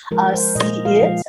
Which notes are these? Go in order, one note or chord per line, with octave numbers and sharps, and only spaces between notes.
F3 G#3 A#4
C5
A#2 D#5
F5
F3 G#3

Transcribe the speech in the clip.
uh, see it.